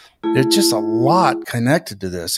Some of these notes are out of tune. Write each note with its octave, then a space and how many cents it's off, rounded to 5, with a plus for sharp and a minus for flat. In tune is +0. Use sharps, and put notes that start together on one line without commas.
A3 +0 E4 +35 G#4 +0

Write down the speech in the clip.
there's just a lot connected to this.